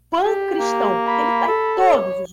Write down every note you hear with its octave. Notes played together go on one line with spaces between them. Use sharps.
G4
A#3
B5
A4
C#5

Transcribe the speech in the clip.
pan-cristão, porque ele está em todos os